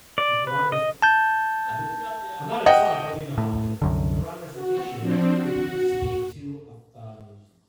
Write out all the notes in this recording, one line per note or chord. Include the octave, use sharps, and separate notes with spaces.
D5
B4
D#5
A5 G6
D#5 F#5 G5
A2
C2 F#2 D3
F#4
F3 C4 D4
F#4